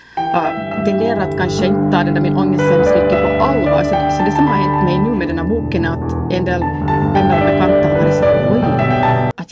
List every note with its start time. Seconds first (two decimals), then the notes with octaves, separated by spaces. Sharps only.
0.17 E3 G5
0.38 E3
0.45 E5
0.57 G2
0.71 E5
0.77 G2
0.98 E3
1.18 G1
1.38 G1
1.59 G2
1.78 D3
1.98 D3
2.18 D3
2.38 D3
2.59 D3 B4
2.78 D2
2.86 D5
2.99 D3
3.12 E5
3.19 D2
3.39 D3 E5
3.60 D3
3.66 D5
3.80 D3
3.93 G5
4.00 D3
4.19 D3 A5
4.36 D3 A5
4.47 B5
4.60 D3
4.74 A5
4.80 D2
5.00 D3
5.20 E2
5.40 E2
5.61 E1
5.80 E1
6.01 E2
6.20 E2
6.41 E2
6.61 D3 A5
6.81 G1
6.88 A5
7.02 G2
7.15 G5
7.22 G1
7.32 E5
7.41 D3 D5
7.61 G1
7.68 D5
7.81 G1
7.95 B4
8.01 G1
8.22 B1 D5
8.42 B2
8.62 B1 G5
8.79 B2 E5
8.90 G5
9.03 B2 A5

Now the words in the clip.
uh, tenderar att kanske inte ta den där min ångest så hemskt mycket på allvar. Så, så det som har hänt mig nu med den här boken är att en del vänner och bekanta har varit så här oj, att